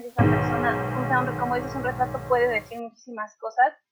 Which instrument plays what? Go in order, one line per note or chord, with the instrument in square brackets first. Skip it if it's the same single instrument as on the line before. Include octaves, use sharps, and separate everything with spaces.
[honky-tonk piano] B1 G#2 D#3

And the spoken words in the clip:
es esa persona. O sea, como dices, un retrato puede decir muchísimas cosas